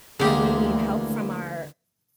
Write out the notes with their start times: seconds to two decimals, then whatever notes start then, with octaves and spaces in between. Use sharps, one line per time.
0.20 D2 D3 E3 G#3 A#3 G4 G#4